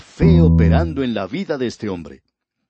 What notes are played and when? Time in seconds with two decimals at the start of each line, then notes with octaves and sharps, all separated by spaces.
0.22 E2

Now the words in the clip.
fe operando en la vida de este hombre.